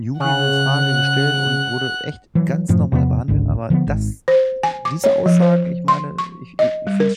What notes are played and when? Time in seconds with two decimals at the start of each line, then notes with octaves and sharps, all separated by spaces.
0.20 C#3 F#5 F#6
2.35 E3 F#3
2.69 F#2 A2 F3 A3
2.92 E2 C3 F3 B3
3.28 G#1 C#2 G#2 D3
3.70 D3 F3 G3 B3
3.87 G#1
4.28 C5
4.63 G#5
4.85 D6
5.04 C#5
5.26 F3
5.42 C5
5.88 C6
6.18 C#6
6.59 D#5
6.87 G3
7.00 A#4